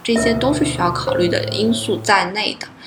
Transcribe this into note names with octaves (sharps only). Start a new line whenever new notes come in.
D2 B2 A#4 E5
A2 C5